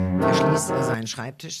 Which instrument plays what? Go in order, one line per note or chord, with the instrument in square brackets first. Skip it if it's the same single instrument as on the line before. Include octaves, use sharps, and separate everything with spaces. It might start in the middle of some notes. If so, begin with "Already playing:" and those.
Already playing: [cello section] F#2
[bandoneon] C3 D#3 A3
C3 D#3 F#3